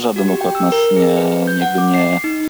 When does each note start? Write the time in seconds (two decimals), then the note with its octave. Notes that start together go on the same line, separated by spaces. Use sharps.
0.16 F#4
0.28 G4
0.41 G5
0.55 E6
0.72 A#4
0.96 G#4
1.17 B4
1.47 G6
1.62 F#5
1.78 D6
1.94 C7
2.24 D#4